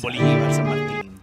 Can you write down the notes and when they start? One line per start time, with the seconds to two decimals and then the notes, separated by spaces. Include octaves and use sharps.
0.16 A#2 D3 E4 G4 D5
0.66 G#4